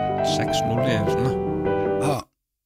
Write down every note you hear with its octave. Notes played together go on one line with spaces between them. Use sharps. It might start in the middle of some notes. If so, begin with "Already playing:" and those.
Already playing: G1 D#5 F#5
G3
E5 G5
D#3
G1 E5 G5
G1
C5 E5
E3
E1 G4 B4
F#3
D#3
G2 G4 B4
G2 G4 B4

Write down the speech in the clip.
6-0 eða svona. Ha,